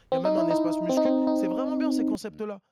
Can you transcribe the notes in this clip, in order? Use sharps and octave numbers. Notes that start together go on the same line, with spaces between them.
C4
D#4
E4
D#4
C4
D#4
C4
D#4